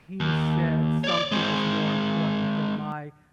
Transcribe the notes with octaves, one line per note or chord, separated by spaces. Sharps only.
D#2
C#5 D5
G#3 C4